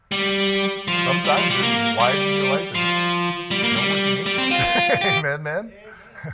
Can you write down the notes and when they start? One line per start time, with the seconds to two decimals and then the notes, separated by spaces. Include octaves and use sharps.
0.12 G3
0.88 F3
1.25 G3
1.37 F3
1.50 G3
1.63 A#3
2.00 G3
2.75 F3
3.51 G3
3.63 A#3
3.76 G3
4.26 G3
4.38 C4
4.51 F4
5.01 G4